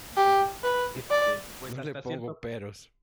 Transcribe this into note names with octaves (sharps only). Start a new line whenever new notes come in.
G4
B4
D5